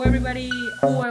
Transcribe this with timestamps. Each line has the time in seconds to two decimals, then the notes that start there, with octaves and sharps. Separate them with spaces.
0.05 B1
0.51 F#6
0.83 C#3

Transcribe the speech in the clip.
everybody who I